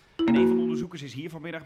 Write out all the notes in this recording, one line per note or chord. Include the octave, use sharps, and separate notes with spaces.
E4
A#3
F#4